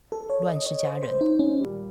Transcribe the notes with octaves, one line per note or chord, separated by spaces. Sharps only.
A4
C#5
D#5
C#5
C5
C5
D#4
C#4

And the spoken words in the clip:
《乱世佳人》